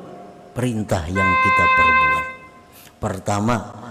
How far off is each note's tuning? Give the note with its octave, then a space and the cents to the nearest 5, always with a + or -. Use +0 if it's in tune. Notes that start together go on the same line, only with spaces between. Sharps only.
C5 -10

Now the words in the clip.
perintah yang kita perbuat. Pertama